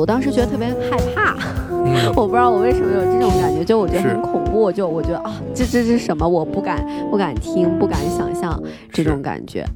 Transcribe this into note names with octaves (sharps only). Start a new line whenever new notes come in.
C2 C3 F3 G#3
F#1 F#2 D#3 B3
F#1 F#2 D#3 C4
E2 B2 F4
A1 A2 E3 F#4
D#2 C#3 E3
F#1 F#2 D3 F3
C2 C3 D#3 F4
A1 G#2 E3
A1 G#2 E3 E4
F2 C#3 E3
D#2 D3 F3
D2 C3 D#3 D4
C2 A#2 F3
G1 F#2 D3 E4
A#1 A2 F3 F4
D#2 D#3